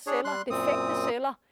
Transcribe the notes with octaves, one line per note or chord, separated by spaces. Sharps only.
D4 G#4 C#5
G3 C6 F#6
F#2 A#2 C4 D#6